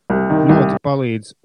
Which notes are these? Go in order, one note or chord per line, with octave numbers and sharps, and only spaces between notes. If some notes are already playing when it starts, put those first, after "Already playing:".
C2
D#3
C2